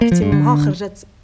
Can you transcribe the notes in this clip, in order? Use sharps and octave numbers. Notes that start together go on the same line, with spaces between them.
A#3
F3
G2
D3